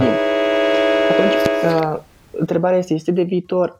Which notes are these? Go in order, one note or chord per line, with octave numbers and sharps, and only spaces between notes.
D#4 E4 G#4 B4 C#5